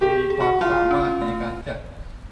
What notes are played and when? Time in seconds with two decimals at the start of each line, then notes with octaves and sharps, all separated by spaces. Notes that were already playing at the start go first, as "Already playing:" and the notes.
0.01 G4 G#4
0.30 G#4
0.40 F#4
0.61 E4 F4
0.91 C#4
1.22 A3